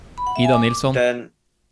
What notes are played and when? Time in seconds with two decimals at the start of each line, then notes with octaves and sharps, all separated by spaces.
0.18 B5
0.27 F#5
0.36 E5
0.45 G#5
0.54 D6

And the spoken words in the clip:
Ida Nilsson. Then,